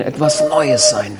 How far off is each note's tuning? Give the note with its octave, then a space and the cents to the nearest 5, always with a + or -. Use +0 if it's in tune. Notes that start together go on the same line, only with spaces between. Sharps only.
D#5 -35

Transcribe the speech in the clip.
etwas Neues sein